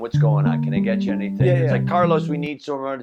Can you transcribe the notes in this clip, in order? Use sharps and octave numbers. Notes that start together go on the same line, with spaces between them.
D3
A#3
G3
D4
C3
G3
E3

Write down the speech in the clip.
What's going on? Can I get you anything? Yeah, it's yeah. like Carlos, we need someone.